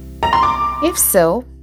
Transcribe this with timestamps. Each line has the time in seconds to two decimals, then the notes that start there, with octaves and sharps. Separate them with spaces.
0.23 A#5
0.33 C6
0.43 D6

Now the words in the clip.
If so,